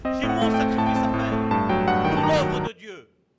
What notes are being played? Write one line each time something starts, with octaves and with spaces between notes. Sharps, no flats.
C4 D#5
A2
F#5
A3
G5
C4
A2 A5
G5
C4 A5
A2
A3
G2 A5
F#3 G5
G2 F#5
D#3 G5
A5
D#3 A#5
F#3